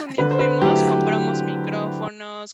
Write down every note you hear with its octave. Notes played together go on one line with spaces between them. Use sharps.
D3 B4
C5
B4
F#3 A3 E4 G4